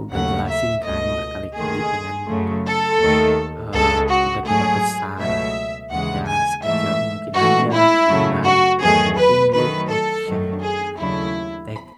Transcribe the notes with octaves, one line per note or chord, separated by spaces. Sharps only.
D#2 C#3 F#3 A3 F#5
E5
C#2 B2 A3 D#5
D#2 D#3 A3 G#4
F#2 C#3 F#3 A3
A4
D#2 D#3 A3
C#2 C#3 G#3 A4
F#4
G#2 F#3 A3 G#4
C#2 B2 F#3 A3 E5
D#2 C#3 E3 G#3 F#5
G#5
G#2 E3 A3 E5
G#2 E3 A3 F#4
E4
F#2 C#3 F#3 A3
F#4
E2 D#3 F#3 A3 G#4
B4
F#2 D#3 F#3 A3 B4
A4
F#2 D#3 F#3 A3
G#4
D#2 C#3 F#3 A3 E4